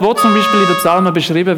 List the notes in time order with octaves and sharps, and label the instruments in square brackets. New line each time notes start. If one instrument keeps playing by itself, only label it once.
[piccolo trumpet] C#5 [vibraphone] D#6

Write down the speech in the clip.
der zum Beispiel in den Psalmen beschrieben